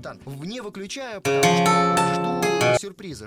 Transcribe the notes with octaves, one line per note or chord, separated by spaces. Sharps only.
C#3
F3
A4
A5
G#4
B2